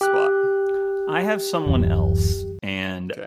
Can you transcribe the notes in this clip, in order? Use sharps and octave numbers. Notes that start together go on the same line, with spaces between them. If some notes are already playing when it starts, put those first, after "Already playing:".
G4 F#6
D1 F#2 E3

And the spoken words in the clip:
spot? I have someone else, and okay.